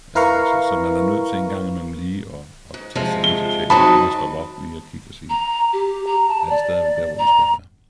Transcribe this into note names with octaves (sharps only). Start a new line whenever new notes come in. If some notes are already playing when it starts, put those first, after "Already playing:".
E4 A#4 B4 F5 A#5 C#6
G#2
C3 F3 G#3
G7
F#3 C4 D#4 A5 B5 D#6
A#5
G4
A#5
A5
D5
A#5